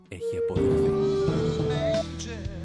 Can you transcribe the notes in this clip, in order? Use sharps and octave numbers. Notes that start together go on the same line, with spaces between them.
A#4
E2 B3 C#4 G4
D3 A3 C#4
D#3 E3 A#3 A4
D3
E5